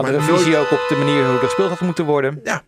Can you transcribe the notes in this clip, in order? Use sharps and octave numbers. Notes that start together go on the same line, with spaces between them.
B4 A5 B5 C6 D#6 E6